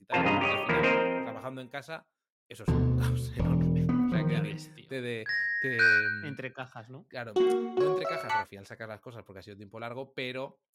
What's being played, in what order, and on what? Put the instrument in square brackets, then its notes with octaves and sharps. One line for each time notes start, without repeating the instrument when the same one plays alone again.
[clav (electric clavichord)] F2 C3 A#3 F4 C5 A5
G2 C#3 F4 D#5 A#5
G4 C#5 D#5
D#2 F3 A#3 E4 A#4
F3 C4 A#4 C5 D#5
[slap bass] D2 B2 D3
E1
B3
D#3 F3
[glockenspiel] G#6 A#6
F#6 G6 D7 D#7
[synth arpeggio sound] A#3 F#4
F#4 C#5
E5 E6 C#7
A5 D6 F#6 B6 C#7